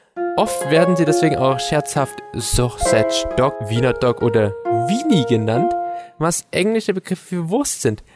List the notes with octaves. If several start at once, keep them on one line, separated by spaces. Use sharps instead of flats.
F4
C5
G#4
C#5
F4
G#4
G#4
G#4
F5
E4 C5 E5
G#4
A#4
A#4
F4
A#4
F4